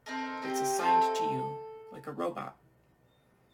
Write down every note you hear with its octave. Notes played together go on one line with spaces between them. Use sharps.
C4 D#4 A4 A#4
C4 D#4 G4
A3 C4 D#4 A4